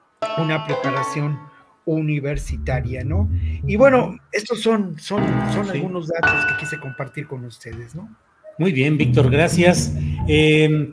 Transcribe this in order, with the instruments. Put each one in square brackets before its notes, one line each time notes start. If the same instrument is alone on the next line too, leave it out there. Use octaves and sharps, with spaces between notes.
[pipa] A3 [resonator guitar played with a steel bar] E5
[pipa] B4 C5 G5
[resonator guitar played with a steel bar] C#4
[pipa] A4
[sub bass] F#1
D2
C#3
A2
G#2
F2
F2
D#2
C#3
[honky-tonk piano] C2 D#3 [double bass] B2 G#3
[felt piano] F#6 E7
[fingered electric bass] E1 B2 G#3 A#3
G1 E3 F#3
F1 D2 D3 A#3
A#1 F2